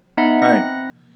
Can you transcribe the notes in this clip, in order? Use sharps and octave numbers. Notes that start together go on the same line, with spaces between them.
B3 D#4 D#5 E5 F#5 B5
C4 F#6 A#6